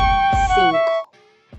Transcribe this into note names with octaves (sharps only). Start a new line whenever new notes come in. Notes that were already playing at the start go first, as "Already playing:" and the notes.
Already playing: G5 C#6
F#5 C#6
E5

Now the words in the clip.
5